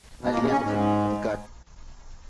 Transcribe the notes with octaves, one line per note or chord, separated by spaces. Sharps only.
B2
A#3
C#3
C#4
G#2